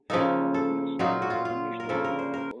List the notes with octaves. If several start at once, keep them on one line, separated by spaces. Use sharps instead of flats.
C#3 F3 A#3 D#4 A4
A4
A#2 F#3 A#3 D#4 F4
F#4
F4
F4
A#4
C#3 F3 A#3 A4
A#4
C5
A#4